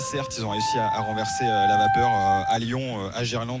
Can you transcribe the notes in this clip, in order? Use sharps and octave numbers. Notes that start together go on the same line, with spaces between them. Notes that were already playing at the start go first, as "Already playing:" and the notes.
Already playing: C5
A5
G5
G5